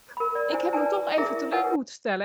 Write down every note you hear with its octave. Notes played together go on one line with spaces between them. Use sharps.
A#4 B5
D5
D4 E4 C5 G#5
B4 D5 G#5 A5
E4 G#4 A#4 E5
D#4 A#4 B4 C#5 F#5 G#5